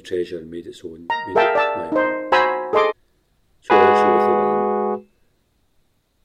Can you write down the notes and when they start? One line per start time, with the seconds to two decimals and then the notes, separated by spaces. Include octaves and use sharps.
1.10 A#5
1.35 G#4 A#4 E5 F5 G5 A5
1.55 D5 A5 E6
1.92 D#4 C5
2.32 F#4 C5 G#5 A#5 B5 E6
2.73 G#4 A4 D#5 C6 D6
3.70 G#3 F#4 G#4 B4